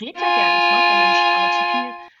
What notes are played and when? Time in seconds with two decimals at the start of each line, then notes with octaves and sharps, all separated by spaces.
0.19 F4 G#5